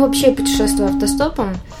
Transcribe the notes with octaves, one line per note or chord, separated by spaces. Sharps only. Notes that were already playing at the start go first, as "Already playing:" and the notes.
Already playing: C#4
C#4